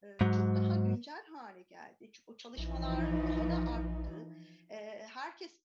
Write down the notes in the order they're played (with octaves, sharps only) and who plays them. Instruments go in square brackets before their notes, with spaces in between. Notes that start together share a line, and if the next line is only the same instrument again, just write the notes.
[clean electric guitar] G#2 F#3
[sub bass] A#1 [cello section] E3 F3 D#4